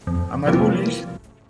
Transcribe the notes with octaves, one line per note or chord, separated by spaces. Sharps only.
F2
C3 E3 F3 G3 A#3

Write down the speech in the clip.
a Margulis,